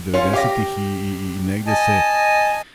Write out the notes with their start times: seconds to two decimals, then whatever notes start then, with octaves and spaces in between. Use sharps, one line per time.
0.14 C#4 F4 C#5
0.33 G4 F5 D6 A#6
1.67 D#5 G#5 A5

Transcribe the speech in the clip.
90-ih i, i, i negde se